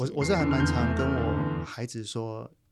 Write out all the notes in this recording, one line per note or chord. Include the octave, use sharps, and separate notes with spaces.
E2 C7
D3
F6
E2 G6
A3
E2 F6
D3
E2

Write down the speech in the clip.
我我是还蛮常跟我孩子说，